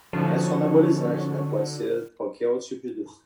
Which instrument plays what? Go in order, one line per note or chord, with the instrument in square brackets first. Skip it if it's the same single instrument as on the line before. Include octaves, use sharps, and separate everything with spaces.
[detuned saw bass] D3 [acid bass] F3 [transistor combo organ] C#4 [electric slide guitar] D#4 F#4 A4